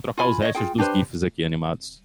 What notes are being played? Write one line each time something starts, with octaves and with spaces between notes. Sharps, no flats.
F4 G#5 B5
C#5 D#5
F4 G#4 G5
D4 G4 B4 C5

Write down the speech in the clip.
trocar os restos dos GIFs aqui animados.